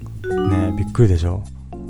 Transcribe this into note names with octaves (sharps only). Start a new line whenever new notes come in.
F#4
F#3
D4
D#4
G#3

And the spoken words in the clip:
ねびっくりでしょ？